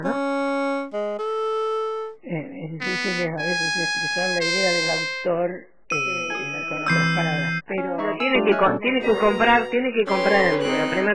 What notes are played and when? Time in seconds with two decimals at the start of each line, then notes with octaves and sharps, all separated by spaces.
0.04 C#4
0.93 G#3
1.19 A4
2.81 B3
3.39 G#5
4.40 C5
5.90 E6 D#7
6.30 G#5 D#6
6.87 E3 C4 D#6 E6 G6 C7
7.78 C#4
7.98 D#4 E5 C#6
8.20 G#5 E6
8.34 G3 A3 D4 F4 G4
8.52 C#5 D#5 E5 G#5 F6 F#6
8.65 B2 G3 C#4 D4 A4
9.02 B2 A#5
10.07 C#4 G4 A4 B4 C#5 C6
10.62 C4 D#4 F#6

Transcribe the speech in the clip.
¿no? Eh, es difícil a veces expresar la idea del autor eh, con otras palabras pero tiene que tiene que comprar tiene que comprar el libro. La primera